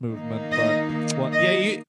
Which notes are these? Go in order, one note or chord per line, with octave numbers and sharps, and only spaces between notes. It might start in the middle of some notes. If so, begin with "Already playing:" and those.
D#3 A#3 D#4
D#5
D#5